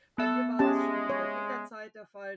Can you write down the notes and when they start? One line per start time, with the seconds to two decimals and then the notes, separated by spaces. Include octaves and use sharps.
0.18 A3 B3 A4 E5
0.59 G#3 C#4 G4 A5
1.10 C#5